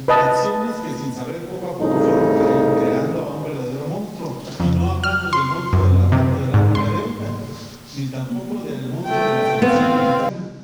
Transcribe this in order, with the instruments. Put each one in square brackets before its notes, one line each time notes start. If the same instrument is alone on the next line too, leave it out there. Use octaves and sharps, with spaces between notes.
[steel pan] B4 D#5 A5
[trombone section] C2 A2 C#3 D#4
[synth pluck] F2
F6
C6
F#2
C3
G#2
C6
[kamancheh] A3 G5
[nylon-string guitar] B3 [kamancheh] C4 F5